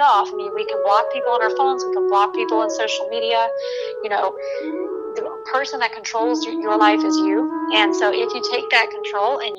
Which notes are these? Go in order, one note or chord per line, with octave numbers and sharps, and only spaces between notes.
F#4
G#4
A4
C#5
D#5
C#5
B4
F#4
F#4
E4
D#5
C#5
C#5
C#5
C#5
C#5
B4
A4
G#4
G#4
C#5
B4
D#4
E4
F#4
G#4
A4
D#4
D#4
E4
E4
D#4
E4
F#4
A4
G#4
G#4
A4
G#4